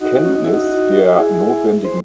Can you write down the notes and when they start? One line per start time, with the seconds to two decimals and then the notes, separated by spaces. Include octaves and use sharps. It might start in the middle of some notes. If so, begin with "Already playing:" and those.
Already playing: D#4 F#4
0.25 C#4
0.35 D#4
0.44 E4
0.53 D#4 F#4
1.19 E4 G#4
1.85 C5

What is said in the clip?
Kenntnis der notwendigen